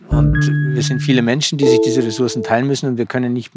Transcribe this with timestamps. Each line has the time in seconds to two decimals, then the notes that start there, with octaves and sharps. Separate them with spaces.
0.11 A#1 D3
0.33 D3 G#6
1.63 E4 A4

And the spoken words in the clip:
Und wir sind viele Menschen, die sich diese Ressourcen teilen müssen und wir können nicht